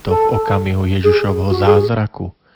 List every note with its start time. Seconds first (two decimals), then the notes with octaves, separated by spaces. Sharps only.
0.09 A4
1.04 G#4
1.51 F#4
1.66 G#4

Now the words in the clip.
to v okamihu Ježišovho zázraku